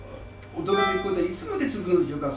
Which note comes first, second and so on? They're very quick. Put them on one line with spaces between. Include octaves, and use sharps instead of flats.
D6 G5 E5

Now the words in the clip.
驚くべきことはいつまで続くのでしょうか。